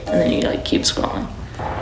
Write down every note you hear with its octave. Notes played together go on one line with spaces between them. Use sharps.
D4 C5 D#5 G#5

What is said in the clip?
and then you like keep scrolling.